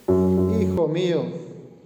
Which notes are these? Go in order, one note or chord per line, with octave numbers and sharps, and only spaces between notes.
F#2
F#2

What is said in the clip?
Hijo mío,